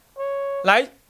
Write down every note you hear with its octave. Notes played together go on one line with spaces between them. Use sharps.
C#5